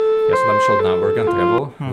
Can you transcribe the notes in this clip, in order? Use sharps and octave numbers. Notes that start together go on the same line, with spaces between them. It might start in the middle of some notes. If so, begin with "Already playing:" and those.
Already playing: A4
C5
A4
F4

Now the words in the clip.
Ja som tam išiel na Work and Travel uh-huh.